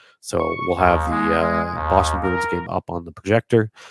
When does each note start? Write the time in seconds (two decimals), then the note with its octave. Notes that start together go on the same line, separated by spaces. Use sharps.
0.40 C#6
0.76 D#2
1.11 G#3
1.41 G#3
1.74 D#2
2.23 A#4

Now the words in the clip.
So we'll have the uh, Boston Bruins game up on the projector,